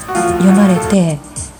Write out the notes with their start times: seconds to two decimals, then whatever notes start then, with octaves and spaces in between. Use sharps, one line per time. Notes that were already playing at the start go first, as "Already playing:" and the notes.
Already playing: A1
0.08 F#4
0.15 A2 F3 F4
0.49 A1 F#4
0.76 A4